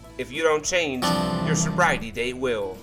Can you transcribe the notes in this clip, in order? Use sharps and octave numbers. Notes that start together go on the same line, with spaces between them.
C2 E3 F3 C4 D4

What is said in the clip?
if you don't change, your sobriety date will.